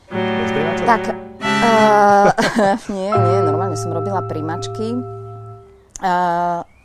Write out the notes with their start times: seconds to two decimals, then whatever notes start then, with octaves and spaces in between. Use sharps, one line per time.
0.10 A2 F#3 G3
1.42 C#3 G#3 G4 E5 A5 F#6
3.12 A2 G4 F5 E6